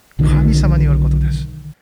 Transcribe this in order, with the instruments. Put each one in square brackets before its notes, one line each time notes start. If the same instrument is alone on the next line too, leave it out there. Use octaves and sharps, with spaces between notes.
[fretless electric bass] B1 D3 D#3